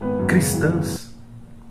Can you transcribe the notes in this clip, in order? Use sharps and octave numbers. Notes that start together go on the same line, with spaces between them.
G#1 B3 B4
F#2
C#3
E3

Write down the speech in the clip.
cristãs.